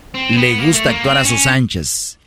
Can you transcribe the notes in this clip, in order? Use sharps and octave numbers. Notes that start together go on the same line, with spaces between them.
C4
B3
A#3
A3
A#3
C4
C#4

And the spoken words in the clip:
Le gusta actuar a sus anchas.